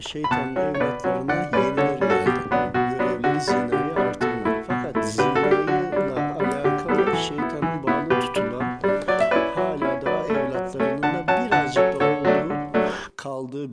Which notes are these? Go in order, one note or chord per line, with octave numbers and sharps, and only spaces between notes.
B5
B2 F#5 A5
F#3 C#4
C#5
B2 B4 D5
F#3 C#4
D3 D5 F#5
G3 C#4 B4 D5
D3 A4 C#5
G3 C#4
F#4 A4
B2 G4
F#3 B3 D4
B2 F#4
F#3 B3 D4
D3 F#4
G3 B3 D4
D3 G4
G3 B3 D4
B2 F#4 A4
A3 E4
B2
A3 E4
D3 G4 B4
F#4 A4
G3 D4
G4
D3 F#4
G3 D4
D3
G3 B3
D3 G4
G3 B3 A4
G4
F#4 A4
E3
B3 E4
E3
B3 E4
B2 G4 B4
G3 D4
B2
G3 D4
F#3 D5
E5
C#4 E4 B4 D5
F#3
C#4 E4
F#3 B4 D5
A3 C#4
F#3
A3 C#4
D3 F#5 A5
F#3 C#4 F#5 A5
D3 F#5 A5
F#3 C#4 A4 C#5
D3 A4 C#5
F#3 A3 D4
D3
F#3 A3 D4